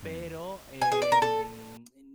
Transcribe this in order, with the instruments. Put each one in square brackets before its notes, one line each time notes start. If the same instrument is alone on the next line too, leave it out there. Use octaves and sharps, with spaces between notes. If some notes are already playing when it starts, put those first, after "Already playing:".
[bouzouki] G#5
G#4
D5
A#4
A4